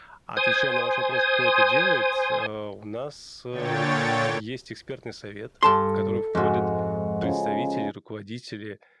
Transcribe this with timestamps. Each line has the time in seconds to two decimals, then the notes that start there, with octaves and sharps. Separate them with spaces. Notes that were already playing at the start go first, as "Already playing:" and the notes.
0.37 C5 G#5 D#6
3.50 A#2 D3 C#5 G5 A6
5.63 G2 A4 A5 C6
6.35 F2 G#2 G#3 F#4
7.23 C#3 F3